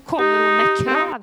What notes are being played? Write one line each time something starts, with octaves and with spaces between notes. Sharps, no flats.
D#4 G4
G4
C4
D#4